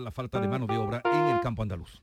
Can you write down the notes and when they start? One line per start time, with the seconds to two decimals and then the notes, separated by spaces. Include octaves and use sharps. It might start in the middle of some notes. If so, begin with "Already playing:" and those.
0.35 G3
0.69 G4
1.05 F4 A#4 F5